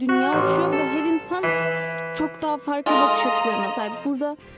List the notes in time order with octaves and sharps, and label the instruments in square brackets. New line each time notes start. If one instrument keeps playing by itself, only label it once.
[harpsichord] F#4
A1
A4
E3
[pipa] G#3 F4 [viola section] A4 D#5 A#5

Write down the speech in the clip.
dünya açıyor ve her insan çok daha farklı bakış açılarına sahip. Burada